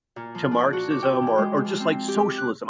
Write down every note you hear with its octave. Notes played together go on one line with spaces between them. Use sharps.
A#2
F3
D4
F#4
D6
G5
E3
G#3
F3
C4
G4
F#6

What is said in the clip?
to Marxism or, or just like socialism.